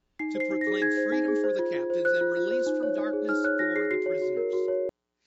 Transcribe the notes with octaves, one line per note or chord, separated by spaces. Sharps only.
D#4 C7
C5
C7
D#4
A#6
G#4
D#4 G#6
C5
D#4
G#4
C5
F4
F4
C5
C5 F#6
F4
F4
C5
D#4
C#5
D#4
G#4
D#4 F6
C#5 F#6
D#4 A#6
G#4 C7
F#4 C7
C#5
F#4
A#4
F#4
C#5